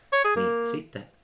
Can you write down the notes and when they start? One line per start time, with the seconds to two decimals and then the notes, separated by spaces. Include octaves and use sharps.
0.13 C#5
0.25 G#4
0.36 A#3